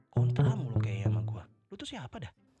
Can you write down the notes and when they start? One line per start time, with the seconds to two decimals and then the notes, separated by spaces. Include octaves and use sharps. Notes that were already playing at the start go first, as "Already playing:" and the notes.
0.17 B2
0.39 D3
0.46 C3
0.76 A2
1.05 A2